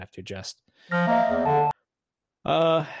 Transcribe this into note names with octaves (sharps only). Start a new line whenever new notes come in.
F3 F6 A#6
A#3 D#5 E5
E2
D3 A5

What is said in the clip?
have to adjust. Uh,